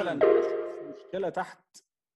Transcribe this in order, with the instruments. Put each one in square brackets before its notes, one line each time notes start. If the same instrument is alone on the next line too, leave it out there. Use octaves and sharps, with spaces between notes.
[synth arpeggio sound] F4 G4 G#4 A#4 C5 D#5